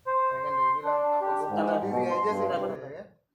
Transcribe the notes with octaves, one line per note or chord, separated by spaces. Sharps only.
C5
C6
D4
G4
G#2
B2
C6
G2
G2